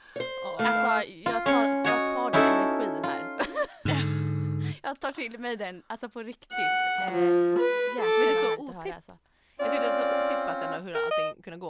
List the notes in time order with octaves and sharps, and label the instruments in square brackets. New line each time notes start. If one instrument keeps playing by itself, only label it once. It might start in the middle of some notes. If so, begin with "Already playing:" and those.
[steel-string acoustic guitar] C5 C#5
[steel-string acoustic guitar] A3 E4 [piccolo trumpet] F5
[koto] F4
C#4 C#5
F#4 C#5 D#5
C#4 D#4 E4 F#4 A4
F4
[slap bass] G#2 D3
[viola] F#5
F3
B4
A4 D6
[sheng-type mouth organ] C4 C#4 F4 [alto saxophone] D5
[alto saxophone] A#4
D#5